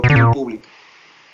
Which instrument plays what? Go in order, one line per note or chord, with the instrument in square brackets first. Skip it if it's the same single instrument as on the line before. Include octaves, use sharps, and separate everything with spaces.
[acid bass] B2
D3
A#2